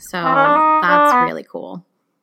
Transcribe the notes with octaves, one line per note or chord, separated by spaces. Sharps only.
C4
C#4
D4
D#4
D4
B3